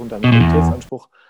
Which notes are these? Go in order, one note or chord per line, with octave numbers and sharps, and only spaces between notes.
B2
A#2
E2